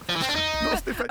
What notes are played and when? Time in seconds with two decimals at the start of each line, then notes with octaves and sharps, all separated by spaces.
0.09 F3
0.16 E3
0.22 C4
0.29 D4
0.35 D#4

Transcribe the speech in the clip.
non, Stéphanie,